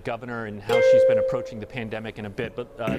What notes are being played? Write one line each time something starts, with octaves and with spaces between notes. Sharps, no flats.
A#4 C5